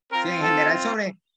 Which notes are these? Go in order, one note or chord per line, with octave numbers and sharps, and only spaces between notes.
C4 F4 A#4
A4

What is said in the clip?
Sí, en general sobre